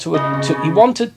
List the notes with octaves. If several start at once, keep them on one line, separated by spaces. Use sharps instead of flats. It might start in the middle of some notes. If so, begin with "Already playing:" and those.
C#3 D#5
C#3
C#3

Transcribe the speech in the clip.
to, to, he wanted